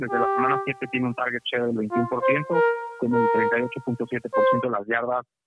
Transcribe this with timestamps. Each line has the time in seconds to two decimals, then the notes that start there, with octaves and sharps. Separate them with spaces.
0.10 G4
1.91 F4
2.22 C5
2.53 A#4
3.13 A#4
4.34 C5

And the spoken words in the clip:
Desde la semana 7 tiene un target share del 21%, con el 38.7% de las yardas